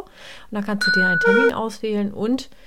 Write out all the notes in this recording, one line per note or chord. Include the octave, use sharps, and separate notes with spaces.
F#6
A#4